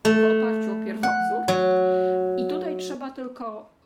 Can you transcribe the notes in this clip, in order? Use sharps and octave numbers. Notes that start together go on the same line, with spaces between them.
A3
F#5
F#3